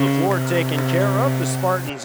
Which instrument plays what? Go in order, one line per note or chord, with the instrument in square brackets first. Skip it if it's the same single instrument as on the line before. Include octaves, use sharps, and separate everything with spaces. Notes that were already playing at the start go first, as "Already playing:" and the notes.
Already playing: [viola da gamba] C#3
C3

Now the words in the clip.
the floor taken care of. The Spartans